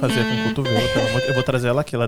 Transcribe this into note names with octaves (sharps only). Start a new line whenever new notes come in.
A3
C5